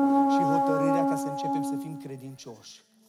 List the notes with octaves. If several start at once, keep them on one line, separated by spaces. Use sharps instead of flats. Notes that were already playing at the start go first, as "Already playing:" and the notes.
Already playing: C#4